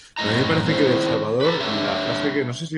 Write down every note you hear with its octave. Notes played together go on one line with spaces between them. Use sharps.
F#2 A2 A3 F#4 D#5 A#5
D#3 F3 C4 E4 G#4 C5
A4 B4
A3 D4 G4 E5